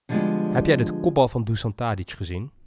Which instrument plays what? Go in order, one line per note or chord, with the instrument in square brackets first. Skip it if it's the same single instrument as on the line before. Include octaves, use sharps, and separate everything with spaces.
[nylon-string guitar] D3 F3 G3 G#3 B3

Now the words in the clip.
Heb jij de kopbal van Dusan Tadic gezien?